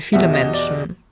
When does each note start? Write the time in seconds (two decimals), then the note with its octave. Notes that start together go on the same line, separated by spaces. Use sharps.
0.13 E2 B2 G3 B3 E5
0.33 D#5
0.53 D5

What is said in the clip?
viele Menschen.